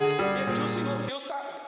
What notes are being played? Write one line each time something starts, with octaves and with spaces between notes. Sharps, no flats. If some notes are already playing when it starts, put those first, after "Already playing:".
Already playing: D3 G#4
G3
A#2
A#2